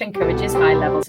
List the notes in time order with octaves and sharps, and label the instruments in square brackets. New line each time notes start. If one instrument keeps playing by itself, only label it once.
[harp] G4
[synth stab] C2 B2 B3 [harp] A4
[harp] A4
[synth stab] C2 B2 G3 C4 [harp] G4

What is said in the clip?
encourages high levels